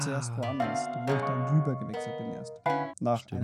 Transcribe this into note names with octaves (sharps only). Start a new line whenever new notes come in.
B3 D5
D3 B3 C4 F#4 D5 E5 F5
F#2 B2 G#3 G#4 C#5
C3 D#5 C#6
B3 A#4 D#5
D3 C#4 E4 B4 F5 F#5 G#5 B5